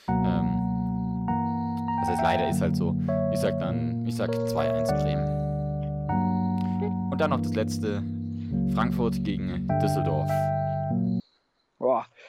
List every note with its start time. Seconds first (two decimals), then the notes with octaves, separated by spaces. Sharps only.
0.08 C#2 B2 F#3 A#3 F#5 A#5
1.28 G2 E3 A#3 F#5 A#5
1.88 A#5
1.98 G5
2.08 F#5
2.19 E5 G5
2.49 F#2 D3 F#3 A#3
3.09 C#5 E5
3.69 A#2 A#3
4.28 A#4 C#5
4.59 C#5 E5
4.88 D2 D3 G3 D5 F#5
6.09 G2 F#3 A#3 F#5 A#5
7.29 G2 E3 A#3
8.50 C#2 C#3 F#3 A#3
9.69 G2 D3 G3 E5 G5
10.30 E5 G5
10.90 A#2 F#3 A#3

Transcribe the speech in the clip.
Ähm, was heißt leider ist halt so. Ich sag dann, ich sag 2-1 Bremen. Und dann noch das letzte. Frankfurt gegen Düsseldorf. Boah,